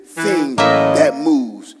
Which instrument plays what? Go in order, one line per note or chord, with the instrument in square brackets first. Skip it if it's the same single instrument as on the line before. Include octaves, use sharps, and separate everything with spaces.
[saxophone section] E3
[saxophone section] A2 [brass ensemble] E3 F#3 D#5 [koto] A#3 E5 [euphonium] C#4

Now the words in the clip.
thing that moves.